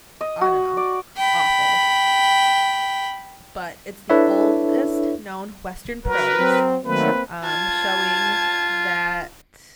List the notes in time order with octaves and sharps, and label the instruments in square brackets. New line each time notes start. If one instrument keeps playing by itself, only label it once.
[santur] D#5
F#4
D5
[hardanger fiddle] G5 B5
[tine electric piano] D4 E4 A4 B4 C#5 E5
[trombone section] F#3 F#4 [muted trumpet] A#4 [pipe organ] B4
[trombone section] F#3 C4
[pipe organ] D#3 F#3 A3 [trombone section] A#3 C4 [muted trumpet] B4
[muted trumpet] F4 [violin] A5 G#6